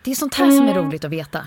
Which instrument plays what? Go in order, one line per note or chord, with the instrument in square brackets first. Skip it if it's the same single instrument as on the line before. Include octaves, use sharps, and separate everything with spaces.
[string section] C#4